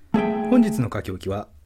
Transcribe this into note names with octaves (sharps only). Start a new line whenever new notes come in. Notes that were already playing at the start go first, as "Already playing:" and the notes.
A3 G#4 E5 G5